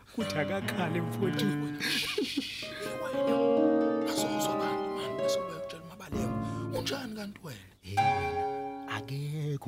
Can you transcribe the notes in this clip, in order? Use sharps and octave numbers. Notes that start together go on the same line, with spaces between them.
G2 D5
A#2 G#3
D3
D#5
C5
C#4
A#3
D#4
A4
F5
G#3
G3
C6
E5
C#5
A1 D3 A3 F4
C#3 G5